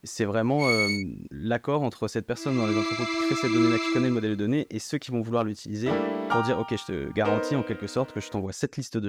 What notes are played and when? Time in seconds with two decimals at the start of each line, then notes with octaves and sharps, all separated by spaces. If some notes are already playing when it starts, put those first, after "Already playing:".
0.62 C#7
2.33 E4 D6 E6 C7
5.86 G3 A3 A#3 D4 E4
6.30 G5 A#5 D6 F6
7.25 B3 D#4 A#4 C5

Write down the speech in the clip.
C'est vraiment euh, l'accord entre cette personne dans les entrepôts qui crée cette donnée-là, qui connaît le modèle de données, et ceux qui vont vouloir l'utiliser pour dire, OK, je te garantis en quelque sorte que je t'envoie cette liste de